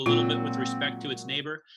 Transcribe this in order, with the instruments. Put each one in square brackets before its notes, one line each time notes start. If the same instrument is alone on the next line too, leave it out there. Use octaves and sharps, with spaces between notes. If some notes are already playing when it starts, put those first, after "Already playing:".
[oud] A#2 F#3 G#3 [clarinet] C4 [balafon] F4